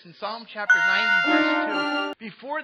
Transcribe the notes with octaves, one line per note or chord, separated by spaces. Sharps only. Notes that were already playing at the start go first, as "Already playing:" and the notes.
F5 A#5 F#6
D4 D#4 F4
D4 G4 F6